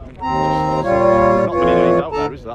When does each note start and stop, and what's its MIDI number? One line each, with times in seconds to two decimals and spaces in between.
0.22 0.81 39
0.22 0.81 60
0.22 0.81 82
0.83 1.45 46
0.83 1.45 55
0.83 1.45 65
0.83 1.45 73
1.51 1.99 41
1.51 1.99 52
1.51 1.99 65
1.51 1.99 73
2.12 2.26 50
2.12 2.26 69
2.12 2.26 81
2.12 2.26 82